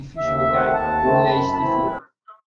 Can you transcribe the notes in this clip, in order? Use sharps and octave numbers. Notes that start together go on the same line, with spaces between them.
D#2 E5
E5
D#3 A3 C4
F#5
D#2 A5
D#3 A3 C4
F#2 B5
A5
E3 A3 C4 E4 B5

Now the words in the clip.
die visueel kijken, leest hij voor.